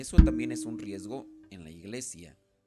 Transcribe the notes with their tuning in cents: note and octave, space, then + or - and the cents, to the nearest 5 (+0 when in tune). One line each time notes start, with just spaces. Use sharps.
D#4 +15